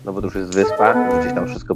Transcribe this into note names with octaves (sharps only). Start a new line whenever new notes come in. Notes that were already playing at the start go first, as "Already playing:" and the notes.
A4
D#5
A4
B4
B3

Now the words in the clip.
no bo to już jest wyspa, już gdzieś tam wszystko